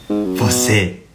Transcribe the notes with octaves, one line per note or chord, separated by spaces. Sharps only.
G#2
F#2
B2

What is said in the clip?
você,